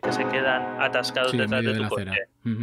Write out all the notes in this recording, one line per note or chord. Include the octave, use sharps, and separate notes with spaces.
B2 G#3 C4 D#4 F#4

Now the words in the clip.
que se quedan atascados Sí, detrás de de tu la coche.